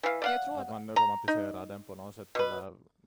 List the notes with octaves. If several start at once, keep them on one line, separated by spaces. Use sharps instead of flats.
E3 F5
D5 F5 F#5
A#5
D#4
B2 B4